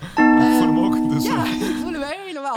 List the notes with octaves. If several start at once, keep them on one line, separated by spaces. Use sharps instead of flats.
B3 D#4 A5